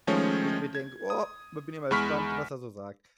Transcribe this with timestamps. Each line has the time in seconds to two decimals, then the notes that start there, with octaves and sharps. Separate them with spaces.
0.07 D#3 F3 G#3 A3 C#4 C#5
0.75 G#6
1.10 D#6
1.91 E2 G#3 B5 C#6 F6 B6